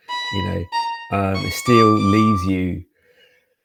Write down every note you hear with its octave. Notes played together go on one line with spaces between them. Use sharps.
B5
A#5
C#6
D6
D6